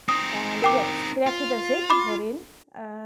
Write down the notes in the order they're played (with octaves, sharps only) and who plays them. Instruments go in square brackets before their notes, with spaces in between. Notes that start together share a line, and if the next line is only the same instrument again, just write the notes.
[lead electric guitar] C4 D#4 [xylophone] D#6
[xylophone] A#4 G5 D6
[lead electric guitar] F4
[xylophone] B5 D6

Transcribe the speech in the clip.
Um, ja, schrijf je er zeker voor in.